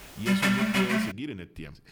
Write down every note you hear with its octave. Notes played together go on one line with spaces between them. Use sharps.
G3
G3
A3
G3
A3